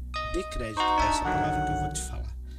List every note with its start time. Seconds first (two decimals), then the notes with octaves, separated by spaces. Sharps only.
0.14 D#5 D#6
0.77 D#4 F#4 C5 C#6
0.98 D4 E5 A5
1.25 D3 D#3 F#3 F#5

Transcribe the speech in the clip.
dê crédito para essa palavra que eu vou te falar.